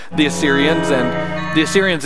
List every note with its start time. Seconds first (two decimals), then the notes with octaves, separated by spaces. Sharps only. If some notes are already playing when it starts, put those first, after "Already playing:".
0.11 F2 C#3 E3
0.46 D3 D#4 E6 G6 F#7
1.36 C#6 A6 B6